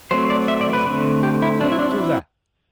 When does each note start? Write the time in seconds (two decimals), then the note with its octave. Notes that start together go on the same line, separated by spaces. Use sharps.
0.11 F#3 A3 C4 C5
0.30 D5
0.48 E5
0.61 D5
0.73 B4
0.86 D3 A3 C4
1.23 G4
1.42 E4
1.60 F#3 D4
1.63 C4
1.72 E4
1.79 D4
1.98 E4